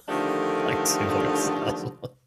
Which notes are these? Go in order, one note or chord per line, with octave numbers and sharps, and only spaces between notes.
D3 D#3 F3 A3 D4 G4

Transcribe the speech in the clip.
An Xerox. Ja. Also,